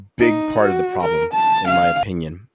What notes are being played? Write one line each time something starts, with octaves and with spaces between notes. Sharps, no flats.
D#4
F#4
A#4
A5
F5